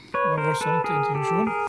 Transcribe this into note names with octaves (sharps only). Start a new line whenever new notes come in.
B4 C#5
A#4 C5
A4 B4
G#4 A#4
G4 A4
G#4 A#4